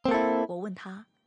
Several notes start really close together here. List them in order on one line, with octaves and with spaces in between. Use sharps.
C4 A#3 A4 E4